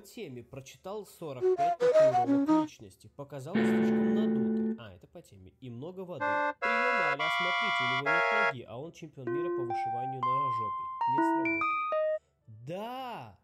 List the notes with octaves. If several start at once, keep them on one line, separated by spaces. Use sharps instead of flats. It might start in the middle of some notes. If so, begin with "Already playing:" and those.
F#4
F5
B4
D#5
F#5
C#4
D#4
A3 F4 F#4 A4
D4 C5
B4 C#5 F5 E6
F5 B5 C#6 D6
A#4 C#5 E5 F5 G#5
F4
G5
C6
A#5
E4
D7
D#6
D#5